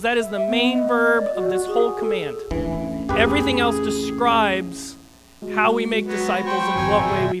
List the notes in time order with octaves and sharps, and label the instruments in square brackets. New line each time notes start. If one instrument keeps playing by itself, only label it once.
[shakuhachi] E5
B3
D#5
D5
F#4
G#4
A4
[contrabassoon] A1 [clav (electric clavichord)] E3 [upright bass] D4
[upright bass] F2 [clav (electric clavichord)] G4 B4 [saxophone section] G#4
[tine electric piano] G#3 [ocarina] F#4
[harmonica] F#3 B3
[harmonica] C5 B5 [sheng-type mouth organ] G5 C#6
[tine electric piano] G#1 F2 A#5 [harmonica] G#5
[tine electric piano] B2 [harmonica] G#3 E5 [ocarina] D5